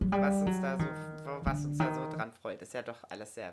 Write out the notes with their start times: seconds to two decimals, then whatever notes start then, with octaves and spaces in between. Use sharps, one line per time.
0.01 F#3
0.12 G3
0.46 F#3
0.79 D#3
1.47 D3
1.80 D#3